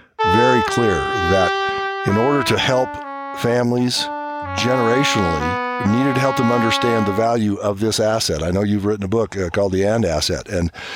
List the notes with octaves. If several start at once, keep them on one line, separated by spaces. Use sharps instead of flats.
A4
G4
E4
D4
C#4
D4
C#4
B3
C#4